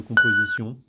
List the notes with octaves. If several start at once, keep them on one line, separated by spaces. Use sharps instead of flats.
F#6